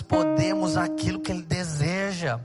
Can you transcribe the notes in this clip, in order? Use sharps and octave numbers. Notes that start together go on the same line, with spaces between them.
D#4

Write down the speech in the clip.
podemos aquilo que Ele deseja.